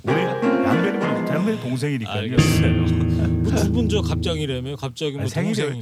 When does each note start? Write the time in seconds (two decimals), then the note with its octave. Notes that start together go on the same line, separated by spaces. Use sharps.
0.07 C2 G4 G#4 A#4 C5
0.42 A3 A#3 C4 C#4 F4
0.70 A3 B3 E4 A#4 D5
1.01 E2 G#2 F3 G#3 B3 C6
2.37 E2 A2 D#3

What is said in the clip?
우리 양배님은 양배님 동생이니까요. 알겠어요. 뭐두분 저 갑장이라며 갑자기 뭐 아니, 생일이 동생.